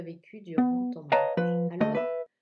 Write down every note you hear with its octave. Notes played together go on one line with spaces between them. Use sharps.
B3
B4 C#5 D#5 F5 A5 A#5
F3 B4
D2 A3 D#5
B4 E5